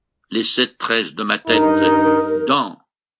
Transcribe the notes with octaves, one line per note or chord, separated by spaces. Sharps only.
G2 D#4 A#4